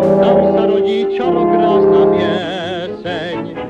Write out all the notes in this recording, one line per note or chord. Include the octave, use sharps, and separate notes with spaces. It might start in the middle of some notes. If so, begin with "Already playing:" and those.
Already playing: E2 E3 G3 C#5
G4
G#2 F3 F4
G4